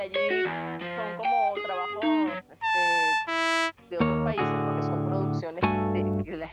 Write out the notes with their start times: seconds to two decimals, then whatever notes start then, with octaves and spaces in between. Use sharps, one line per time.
0.16 C#5
0.30 F#4
0.45 E2
0.81 F3
1.25 G5
1.57 G#4
2.03 D#4
2.28 F#3
2.64 A5
3.28 E4
4.00 D#2 A#3 C#5
4.38 A2 D3 F#4 G#4
5.63 G2 A3 F#4 A4 G#5